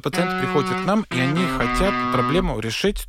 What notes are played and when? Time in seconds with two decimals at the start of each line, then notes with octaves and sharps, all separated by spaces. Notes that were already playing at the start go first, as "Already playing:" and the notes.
0.14 F#3
1.12 F3
1.37 C3
1.61 B2
1.85 B2